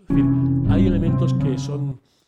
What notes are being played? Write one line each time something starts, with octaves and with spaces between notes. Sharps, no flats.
F1 C3 E3 C#4
D1 G#2 G3 C#4
C3 F#3 C4
C#3